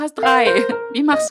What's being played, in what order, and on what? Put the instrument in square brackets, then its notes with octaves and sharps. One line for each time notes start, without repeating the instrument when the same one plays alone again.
[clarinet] A4
[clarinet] A#4 [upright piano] F5
[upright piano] C5
A#4
D#5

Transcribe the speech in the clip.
hast drei. Wie machst